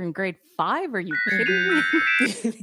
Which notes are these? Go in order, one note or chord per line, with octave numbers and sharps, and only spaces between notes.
F#6 A#6 B6
G#6 A6 C7 C#7
G6 B6 D#7 F7
E6 F#6 G6 B6 D#7
E6 G6 C#7
B6 C7 D7 E7